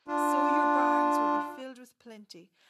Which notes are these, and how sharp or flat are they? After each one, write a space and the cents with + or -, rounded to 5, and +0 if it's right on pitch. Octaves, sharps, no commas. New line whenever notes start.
D4 +0 F4 +0